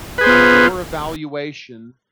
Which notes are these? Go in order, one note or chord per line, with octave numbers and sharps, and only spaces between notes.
B3 F4 G#4 B4 C5